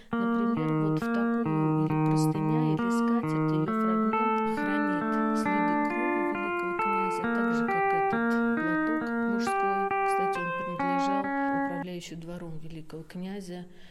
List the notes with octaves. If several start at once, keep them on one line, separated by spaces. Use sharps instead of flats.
A#3
D#3
A#3
D#3
D#3
D#3
A#3
D#3
A3
A4
D4
A3
D4
F4
F4
A4
A#3
G4
A#3
D#4
A#3
G4
G4
C5
C#4
C#4